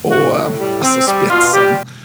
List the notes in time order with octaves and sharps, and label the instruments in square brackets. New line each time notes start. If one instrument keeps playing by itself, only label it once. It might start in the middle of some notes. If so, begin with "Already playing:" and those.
[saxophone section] A2 F#4
A2
G3
C4
G3
B2 F4
G3 G4